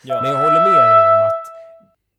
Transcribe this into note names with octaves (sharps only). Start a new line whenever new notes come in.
E5